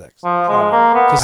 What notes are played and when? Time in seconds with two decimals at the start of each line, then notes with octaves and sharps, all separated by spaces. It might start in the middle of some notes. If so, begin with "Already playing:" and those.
0.24 F3
0.49 G#3
0.72 A#3
0.95 B3